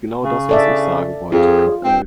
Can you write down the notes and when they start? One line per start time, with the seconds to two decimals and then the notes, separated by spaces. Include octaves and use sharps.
0.24 C#3
0.49 A4 D5 E5
1.32 F2 F4 G#4
1.84 C4 G5